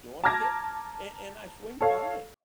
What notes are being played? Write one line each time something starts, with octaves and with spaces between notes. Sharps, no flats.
A5 A#5 D6 F6 G#6 A#6
A4 C#5 F5